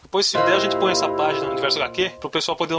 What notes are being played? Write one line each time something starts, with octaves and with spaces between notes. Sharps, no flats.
A#2 A#3 E4 G4 C5 D#5 F5 C6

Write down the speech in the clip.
Depois, se der, a gente põe essa página no Universo HQ pro pessoal poder dar